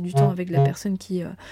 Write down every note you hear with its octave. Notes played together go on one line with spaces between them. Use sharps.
C#3
C#3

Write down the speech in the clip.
du temps avec la personne qui, euh,